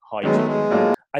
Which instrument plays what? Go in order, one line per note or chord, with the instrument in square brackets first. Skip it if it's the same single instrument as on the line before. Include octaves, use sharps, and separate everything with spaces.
[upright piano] D#3 F#3 B3 [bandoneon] G#3
[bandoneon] A3
G#3
[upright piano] A2 F#3 A#3 D4 F4